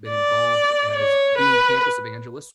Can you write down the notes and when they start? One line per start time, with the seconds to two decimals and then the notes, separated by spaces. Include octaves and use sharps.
0.09 D5
0.95 C#5
1.38 B4